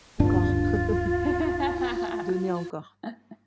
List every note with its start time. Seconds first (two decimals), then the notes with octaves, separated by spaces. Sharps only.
0.20 D1 G2 D4 F4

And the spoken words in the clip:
encore, donner encore.